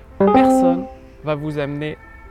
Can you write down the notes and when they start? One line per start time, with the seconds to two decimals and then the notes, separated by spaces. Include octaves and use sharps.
0.20 G3
0.27 G#4
0.34 C4